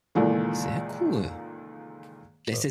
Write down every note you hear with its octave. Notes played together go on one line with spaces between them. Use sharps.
C#2 A#2 D#3 E3 A3